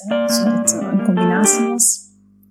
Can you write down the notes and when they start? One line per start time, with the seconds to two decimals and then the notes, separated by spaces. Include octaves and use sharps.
0.11 A#3 D5
0.29 A#3
0.46 A#3
0.65 A2
0.81 G3
0.99 A#3
1.17 A#3 A4
1.36 D4
1.44 G4
1.53 A#3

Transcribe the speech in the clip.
hè, zodat het uh, een combinatie was.